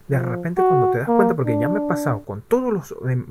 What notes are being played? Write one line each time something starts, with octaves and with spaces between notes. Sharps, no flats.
F3
F#4
A#3
D4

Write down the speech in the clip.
De repente cuando te das cuenta, porque ya me he pasado con todos los,